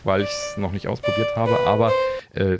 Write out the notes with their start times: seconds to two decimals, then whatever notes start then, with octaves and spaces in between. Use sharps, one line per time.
0.20 D5
1.04 D5
1.47 B4
1.88 C5